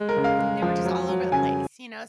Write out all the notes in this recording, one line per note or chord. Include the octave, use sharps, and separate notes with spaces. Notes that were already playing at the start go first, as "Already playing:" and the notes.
Already playing: G#3
A#4
C#3
F5
G#3
F3
F#3
F#3
C#3 G#5